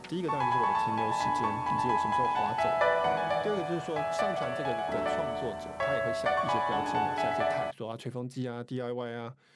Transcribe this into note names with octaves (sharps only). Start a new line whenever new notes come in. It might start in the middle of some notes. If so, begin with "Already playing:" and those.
Already playing: E1 E2 F#3
A5 C#6
G#5 B5
G#5 B5
A5 C#6
A5 C#6
G#5 B5
A5
E1 E2 D3 G#5 B5
A5 C#6
G#5 B5
A5
G#5 B5
G#5 B5
G#5
F#5 A5
E5 G#5
B4 D5
G#1 G#2 E3 F#5
G#5
D5 F#5
E5 G#5
D5 F#5
F#5
C#5 E5
G#5
F#5
E1 D2 D3 F#3 A3 E5
D5 F#5
C#5 E5
D5 F#5
C#6
G#5 B5
F#2 D3 G#3 F#5 A5
G#5
F#5 A5
E5 G#5
E5
D5 F#5